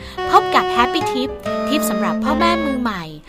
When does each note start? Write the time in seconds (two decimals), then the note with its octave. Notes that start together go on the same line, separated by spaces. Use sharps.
0.18 F#4
1.01 G#4
1.46 A3 D#5
2.25 C4
2.40 C#5